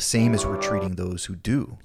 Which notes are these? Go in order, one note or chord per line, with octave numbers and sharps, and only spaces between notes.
G2 D3 G3 E4 E5
C#5 C#6
D5 D6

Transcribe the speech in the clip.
same as we're treating those who do?